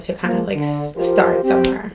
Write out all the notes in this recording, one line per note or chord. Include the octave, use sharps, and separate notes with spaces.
F3 A#3
D3
F3 F4 G4 A#4 C5
C4 G4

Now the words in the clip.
to kind of like s- start somewhere.